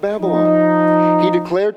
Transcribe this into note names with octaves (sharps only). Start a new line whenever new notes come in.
F3 D#4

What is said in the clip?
Babylon. He declared